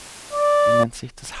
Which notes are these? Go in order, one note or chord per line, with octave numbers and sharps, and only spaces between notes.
D5